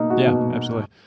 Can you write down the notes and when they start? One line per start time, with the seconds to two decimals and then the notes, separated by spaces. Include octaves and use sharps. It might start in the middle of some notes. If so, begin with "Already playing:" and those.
Already playing: B2 A#3 D#4
0.10 F#4
0.26 B2